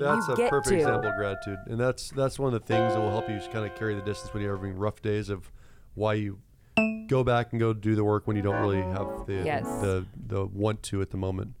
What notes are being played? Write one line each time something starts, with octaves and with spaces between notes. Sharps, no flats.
A5 A#5 C6 C#6 F6 F#6
G#5 G6
G#4 B4 F#5 D6 F#6
E5 F5 F6 A6
F4 C5 F#5
A3 D#7 E7
B3
D#4 F4 B4 C#5 D5 G5
F#3
A2 G3 C#4
A#2
E3 A3 B3 C#4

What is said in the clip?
That's you a perfect to. example of gratitude, and that's that's one of the things that will help you kind of carry the distance when you're having rough days of why you go back and go do the work when you don't really have the Yes. the the want to at the moment.